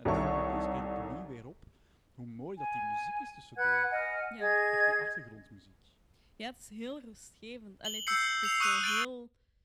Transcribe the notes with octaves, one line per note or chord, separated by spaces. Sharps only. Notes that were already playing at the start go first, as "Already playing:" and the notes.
C2 D#3 A4 C#5 E5 C#6
G#5
B4 F#5 F#6 G#6
D#5 F#5 G#5 F6
G#4 D#5 G#6
F#7 G7
E6 G6 C7 C#7
C7 F7
C#6 D#6 E6 F#6 D#7 F7
A6 D7 F#7 G7